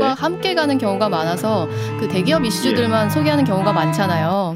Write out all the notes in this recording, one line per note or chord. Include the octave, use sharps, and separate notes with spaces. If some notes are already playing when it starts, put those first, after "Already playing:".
E2 A4
B3
A2
B3
D#3 A4
C3
A2 A4
A2
D3
F3
G3 D#4
G3
G#2
D#3
C#3
E3
D#3 E4
D#3
G#2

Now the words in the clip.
함께 가는 경우가 많아서 그 대기업 이슈들만 예. 소개하는 경우가 많잖아요.